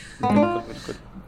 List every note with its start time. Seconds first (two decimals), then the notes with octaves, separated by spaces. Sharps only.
0.23 B3
0.30 G#3
0.36 D4
0.43 F4